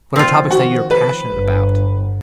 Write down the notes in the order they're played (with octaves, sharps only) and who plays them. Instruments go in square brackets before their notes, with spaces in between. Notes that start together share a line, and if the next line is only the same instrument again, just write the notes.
[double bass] D#3 F3 [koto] C4 F4
[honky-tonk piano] F#4
B4
[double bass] G1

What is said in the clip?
What are topics that you're passionate about?